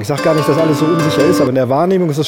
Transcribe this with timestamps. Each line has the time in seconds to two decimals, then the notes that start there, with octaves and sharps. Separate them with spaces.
0.17 D4 C5
0.38 A3
0.58 C3
0.79 D4
0.99 G2 C5
1.19 G2 C5